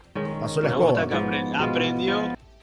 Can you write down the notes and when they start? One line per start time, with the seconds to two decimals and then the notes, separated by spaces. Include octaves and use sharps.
0.15 D#3 G#3 C#4
0.63 B2 A#3 C#4
1.11 G#2 F3 B3
1.59 B2 G#3 B3 F4
2.07 F3 B3 F4